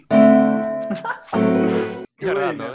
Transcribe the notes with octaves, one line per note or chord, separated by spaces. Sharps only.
D3 A3 C4 E4 E5
A2 F#3 A3 C4 C5
B4
B4